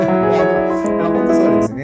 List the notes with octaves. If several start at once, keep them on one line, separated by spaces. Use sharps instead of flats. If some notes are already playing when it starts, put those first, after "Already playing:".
Already playing: E4 C#5
F#3
G#4
C#5
E4
E4
G#3
E3
B3
E4
G#3